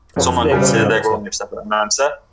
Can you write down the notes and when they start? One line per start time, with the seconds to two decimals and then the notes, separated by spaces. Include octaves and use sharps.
0.16 F2
0.51 C#3 G3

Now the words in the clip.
30 son dəqiqə 30 dəqiqə oynayıb səfər mənimsə.